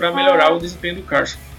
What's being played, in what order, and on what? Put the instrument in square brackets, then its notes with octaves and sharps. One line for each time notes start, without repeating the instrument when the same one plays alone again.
[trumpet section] C#4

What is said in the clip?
melhorar o desempenho do Carson.